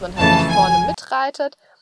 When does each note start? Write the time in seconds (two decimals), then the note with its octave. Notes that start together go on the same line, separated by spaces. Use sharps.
0.18 F2 C#3 E3 A3 A5
0.50 G#5